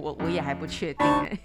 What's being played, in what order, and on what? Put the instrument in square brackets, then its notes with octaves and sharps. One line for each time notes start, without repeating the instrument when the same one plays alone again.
[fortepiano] F2 C#3
[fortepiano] D2 D#4 C5 [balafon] D4 D5 B5 [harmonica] A5 C#6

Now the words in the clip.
我我也还不确定哎。